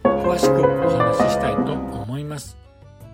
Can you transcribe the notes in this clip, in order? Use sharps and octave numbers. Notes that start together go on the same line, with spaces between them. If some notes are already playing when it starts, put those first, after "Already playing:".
C#2 C#5
C5
C#3 C5
B4
E3 C5
D5
C#2 D#5
C2